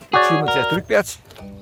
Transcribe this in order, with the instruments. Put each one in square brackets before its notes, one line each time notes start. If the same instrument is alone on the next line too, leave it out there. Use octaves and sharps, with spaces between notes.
[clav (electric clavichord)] F#4 D5 [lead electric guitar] G#4 C#5
[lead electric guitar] A#4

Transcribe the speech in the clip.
Jetzt schieben wir zuerst rückwärts